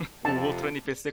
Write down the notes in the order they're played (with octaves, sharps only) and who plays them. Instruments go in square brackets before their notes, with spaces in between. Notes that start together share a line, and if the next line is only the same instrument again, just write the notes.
[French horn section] F2 C3 [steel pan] A5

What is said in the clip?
o outro NPC